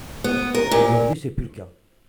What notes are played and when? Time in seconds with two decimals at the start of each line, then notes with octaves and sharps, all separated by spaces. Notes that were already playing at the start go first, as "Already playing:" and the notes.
0.24 B3
0.55 A#4
0.71 A#2